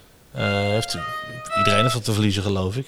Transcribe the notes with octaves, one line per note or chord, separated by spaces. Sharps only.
F5
D#5
E5